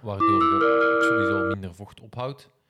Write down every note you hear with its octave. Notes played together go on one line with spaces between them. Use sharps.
E4 D6
E6
A#4 D5 F6
F6
E4 F6